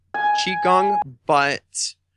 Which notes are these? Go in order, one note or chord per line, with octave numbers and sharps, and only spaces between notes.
G#5